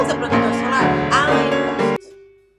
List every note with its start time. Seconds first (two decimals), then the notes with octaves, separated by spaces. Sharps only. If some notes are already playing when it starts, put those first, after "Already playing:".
Already playing: E1 D2 D3 A#3 C#4 E5
0.30 A#1 A#2 A#3 C#4
0.79 E1 D2 D3 F#3
1.27 D2 D3 A#3 C#4 D5
1.52 C#5
1.78 D3 G3 A#3